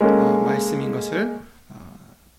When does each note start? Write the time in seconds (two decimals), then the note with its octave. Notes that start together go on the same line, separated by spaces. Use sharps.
0.01 G#3 A#3 C#4 A4